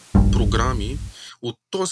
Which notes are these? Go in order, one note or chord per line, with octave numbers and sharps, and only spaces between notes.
F1 A#1 G2